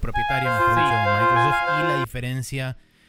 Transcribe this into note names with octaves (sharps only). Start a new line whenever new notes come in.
G#5
F5
C5
F4
G#5
F5
C5
F4
G#5
F5
C5
F4